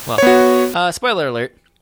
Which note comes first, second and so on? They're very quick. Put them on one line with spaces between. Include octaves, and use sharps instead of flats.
C#5 B3 F#4